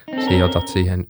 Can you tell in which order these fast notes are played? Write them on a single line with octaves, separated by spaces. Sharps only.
D#4 C4 A4 C#4 A#4